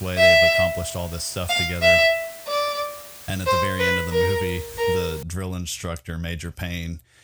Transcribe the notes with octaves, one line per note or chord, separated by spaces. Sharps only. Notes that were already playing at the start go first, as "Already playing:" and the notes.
E5
F5
E5
D5
C5
B4
A#4
A#4